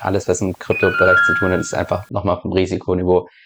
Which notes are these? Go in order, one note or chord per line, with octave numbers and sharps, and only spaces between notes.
D#7
F#6
F6
F6
G#6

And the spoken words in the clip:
Alles, was im Kryptobereich zu tun hat, ist einfach nochmal auf dem Risikoniveau